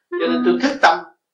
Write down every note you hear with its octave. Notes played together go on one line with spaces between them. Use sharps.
F4
G4
B3